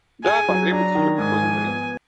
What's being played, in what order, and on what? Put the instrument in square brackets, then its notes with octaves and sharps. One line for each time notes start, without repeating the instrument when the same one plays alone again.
[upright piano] G#4 [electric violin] G#5
[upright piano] F#3
[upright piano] D4 [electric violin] A#5
[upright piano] D#3
[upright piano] G#2 [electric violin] G#5
[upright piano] F3
B3